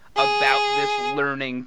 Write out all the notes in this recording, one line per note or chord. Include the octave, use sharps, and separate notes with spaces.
G#4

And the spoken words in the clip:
about this learning